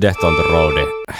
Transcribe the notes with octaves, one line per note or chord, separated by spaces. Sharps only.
A4 D6 E6